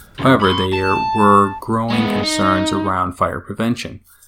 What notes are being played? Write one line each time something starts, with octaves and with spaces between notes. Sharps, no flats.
C#2 F#2
B5 C6
A5
G#3 B3
D#4